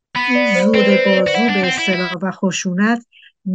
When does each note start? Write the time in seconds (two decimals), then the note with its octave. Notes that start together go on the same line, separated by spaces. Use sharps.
0.15 B3 B5
0.35 D5
0.55 C5
0.74 C4 B4
0.89 C5
1.05 D5
1.20 D5
1.27 F#4
1.34 E4 F#5
1.49 D4
1.64 C4
1.78 E4
1.93 E4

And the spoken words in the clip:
این زور بازو به اصطلاح و خشونت